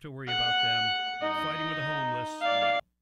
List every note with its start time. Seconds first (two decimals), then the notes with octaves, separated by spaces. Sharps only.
0.27 F#5
1.21 D#4 D#5
2.41 D5 F5